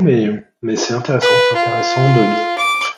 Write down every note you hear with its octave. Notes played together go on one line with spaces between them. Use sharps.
B4
F4
D6